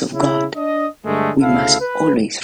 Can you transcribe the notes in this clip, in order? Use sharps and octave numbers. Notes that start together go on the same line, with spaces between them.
C#3 E4
D4 D#5
G2 D3 G#3 A3
D2 C#3 E4 A4 F5
B4